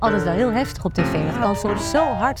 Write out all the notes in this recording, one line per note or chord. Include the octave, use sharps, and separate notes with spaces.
D3 A4 A#4 C#5 F#6 G6
C3 F3 A3 C#4 A#6 D#7
D5 A#5
F#2 A2 G#3
E4
D#5 F5 G5 G#5 A#5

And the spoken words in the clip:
altijd wel heel heftig op tv. Dat Ah, kan door, soms eh, zo hard